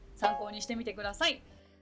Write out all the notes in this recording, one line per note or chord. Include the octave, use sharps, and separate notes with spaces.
C#5 F5 G#5